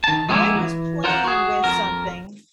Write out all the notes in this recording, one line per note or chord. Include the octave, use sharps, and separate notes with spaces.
D#3 A5
F3 G#3 A#3 B3 C#4 E4
E3
F4 A#4 C5 F#5
F#4 G#4
F2 A#4